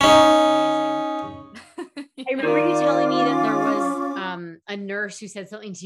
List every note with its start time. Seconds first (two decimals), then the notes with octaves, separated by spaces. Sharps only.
0.01 C#4 D#4
2.43 D#3 F4 D5 D6
3.20 C#4